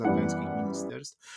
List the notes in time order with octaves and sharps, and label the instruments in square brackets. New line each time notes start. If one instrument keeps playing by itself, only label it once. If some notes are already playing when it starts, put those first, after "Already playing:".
[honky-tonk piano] F#2 E3 G3 B3 F#5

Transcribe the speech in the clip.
afgańskich ministerstw,